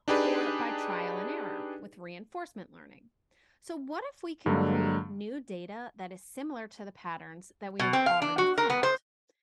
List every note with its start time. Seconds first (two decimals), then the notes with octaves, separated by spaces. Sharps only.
0.08 D4 D#4 G4 G#4 B4 D5
4.46 G2 D3 F#3 G#3 A#3 A#5
7.79 B2
7.93 C4
8.06 F5
8.22 D4
8.38 F#4
8.58 A#4
8.70 B3
8.83 C5